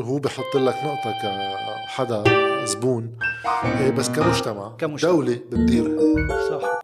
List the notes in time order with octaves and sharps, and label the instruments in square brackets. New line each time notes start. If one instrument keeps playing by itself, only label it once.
[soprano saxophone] C5
G5
[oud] G4 [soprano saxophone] D5
[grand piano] G6 E7
F5 F#5 A#5 C6 D6 D#6
D1 B2 C4 C#7
A#2
B2
D#1 C4 A#4 G#5 D6 D#6
[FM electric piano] D#2 F3 A#3 A4
D#4 A#4
D#4 A#4 D5
A#1 D#2 F#6 C#7
G4 A4 C#5 F5 F6 F#6
B4 F5 G#5 A5 D6 F#6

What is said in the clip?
هو بحط لك نقطة كحدا زبون. إيه بس كمجتمع, كمجتمع. دولة بتديره. صح.